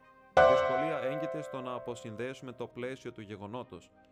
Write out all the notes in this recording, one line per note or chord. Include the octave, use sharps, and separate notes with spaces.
C5 D5 E5 F#5 D6 F#6